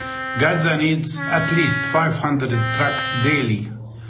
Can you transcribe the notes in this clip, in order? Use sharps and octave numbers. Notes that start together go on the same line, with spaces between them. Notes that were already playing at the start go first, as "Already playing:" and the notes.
Already playing: C4
C#4
C4